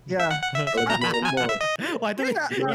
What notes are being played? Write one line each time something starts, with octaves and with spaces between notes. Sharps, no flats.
E5
F#5
F#5
E5
E5
F#5
A#5
B5
A#5
G#5
F#5
E5
D#5